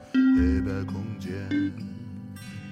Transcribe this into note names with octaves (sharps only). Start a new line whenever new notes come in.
C4
D4